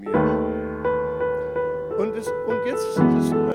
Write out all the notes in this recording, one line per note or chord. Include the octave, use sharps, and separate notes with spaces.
A4
D#2 D#3 A3 B4
B4
B4
B4
A4
B4
B4
A4
F#2 E3 G#3 B3 B4
A4